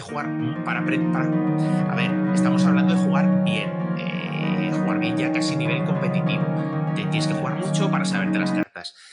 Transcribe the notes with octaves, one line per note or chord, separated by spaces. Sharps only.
A#3 D#4
D#3
A#3 D#4
F3
A#3 D#4
F3
D#4
A#3
D#3
F#3 B3
D#3
F#3 B3
C#3
F#3 B3 D#4
C#3
F#3 B3 D#4
B2
F#3 C#4
B2
F#3 C#4
D#3
F#3 C#4
D#3
F#3 C#4
F3
A#3 C#4
F3
A#3 C#4
D#3
F#3 B3 D#4
D#3
F#3 B3 D#4
D#3
F#3 C#4
D#3
F#3 C#4
C#3
F3 G#3 B3
C#3
F3 G#3 B3
D#3
A#3 C#4
D#3
A#3 C#4
D#3
F#3 C#4
D#3
F#3 C#4
D#3
A#3 C#4
D#3
A#3 C#4
C#3
G#3 B3 D#4
C#3
G#3 B3 D#4